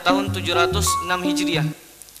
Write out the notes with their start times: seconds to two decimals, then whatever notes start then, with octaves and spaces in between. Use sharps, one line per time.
0.10 C#4
0.27 G2
0.54 F#4
0.72 E2
0.87 C#6
1.25 D4
1.54 D#3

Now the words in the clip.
tahun 706 Hijriah.